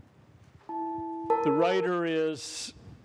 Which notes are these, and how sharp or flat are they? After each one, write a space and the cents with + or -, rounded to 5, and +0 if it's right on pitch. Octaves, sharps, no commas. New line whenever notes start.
E4 +0 A5 -15
A#4 +0 A5 +0